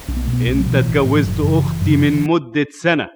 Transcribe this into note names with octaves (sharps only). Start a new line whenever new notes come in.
B1 C#4
B3
B2 A3
B3
B1 C#4
A3
F#3
B2
E3
A1
A2
E3
F#1 F#3
F#2 C#3 E3
F#1 E3
F#2 C#3 F#3
E3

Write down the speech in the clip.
أنت اتجوزت أختي من مدة سنة.